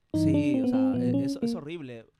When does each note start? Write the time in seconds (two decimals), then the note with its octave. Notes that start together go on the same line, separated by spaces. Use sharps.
0.14 G2 E3 D#4
0.34 D4
0.54 C4
0.64 B3
0.74 C4
0.94 A#2 F3 B3
1.14 C#4
1.42 A#3